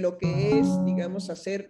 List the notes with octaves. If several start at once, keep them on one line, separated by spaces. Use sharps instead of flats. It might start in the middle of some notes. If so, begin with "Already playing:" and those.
E3
C#3
D3
C#4
F#3